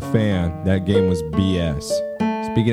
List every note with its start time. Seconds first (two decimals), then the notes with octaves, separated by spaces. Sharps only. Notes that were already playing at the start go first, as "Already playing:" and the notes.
0.02 C#3
0.31 D#3
0.94 A#4
1.33 A3
1.90 D5
2.20 A3